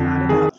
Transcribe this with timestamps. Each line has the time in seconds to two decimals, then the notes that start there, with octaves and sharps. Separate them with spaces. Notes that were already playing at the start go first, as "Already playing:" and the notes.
Already playing: F2 D3
0.29 D#3 G#4